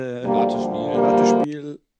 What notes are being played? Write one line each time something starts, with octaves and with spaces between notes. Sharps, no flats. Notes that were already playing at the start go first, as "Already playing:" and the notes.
D2 D3 F3 G3 A#3
G3 A#3